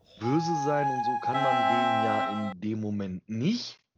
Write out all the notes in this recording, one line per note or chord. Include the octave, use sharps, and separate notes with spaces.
G#5
C4 E5